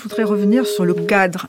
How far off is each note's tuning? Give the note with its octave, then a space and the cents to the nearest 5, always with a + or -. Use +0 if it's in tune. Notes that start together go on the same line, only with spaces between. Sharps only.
G#4 +0 D#5 +0